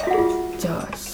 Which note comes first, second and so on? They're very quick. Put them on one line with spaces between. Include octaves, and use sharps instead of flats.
E5 F#4 F#5 G#4 F4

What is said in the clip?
じゃあ